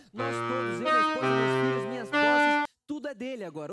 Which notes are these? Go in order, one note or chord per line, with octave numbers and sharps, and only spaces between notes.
A#2
D#4
C3
D4